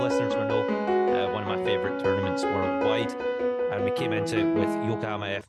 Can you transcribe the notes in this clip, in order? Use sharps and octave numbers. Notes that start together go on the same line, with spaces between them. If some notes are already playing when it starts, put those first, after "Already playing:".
Already playing: C#4
B4
C#4
B4
G#3
F#4
B3
B4
F#3
B4
C#4
B4
C#4
G#4
C#4
B4
B3
B4
B3
B4
B3
E3
E3
E4
G#3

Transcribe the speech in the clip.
listeners, will know uh, one of my favorite tournaments worldwide. And we came into it with Yokohama F